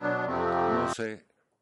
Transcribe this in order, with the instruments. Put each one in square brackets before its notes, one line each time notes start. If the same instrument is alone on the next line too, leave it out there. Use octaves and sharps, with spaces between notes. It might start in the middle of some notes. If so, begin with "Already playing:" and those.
Already playing: [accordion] B2 F#3 B3 D4
F2 C3 F3 A3 C4